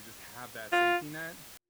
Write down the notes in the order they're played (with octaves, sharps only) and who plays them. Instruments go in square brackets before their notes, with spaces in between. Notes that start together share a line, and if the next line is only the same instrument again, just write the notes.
[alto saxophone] F4